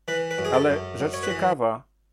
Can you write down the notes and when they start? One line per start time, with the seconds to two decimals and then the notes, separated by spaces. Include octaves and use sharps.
0.08 E3 B4
0.31 B4
0.38 F#2
0.45 G#4
0.54 A4
0.70 F#2
1.00 F#2
1.14 C#5
1.23 B4
1.31 E3